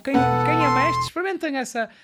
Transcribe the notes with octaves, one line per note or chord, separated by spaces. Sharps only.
E1 B3 A4 F#5
C6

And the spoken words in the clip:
Quem, quem é mestre, experimentem essa,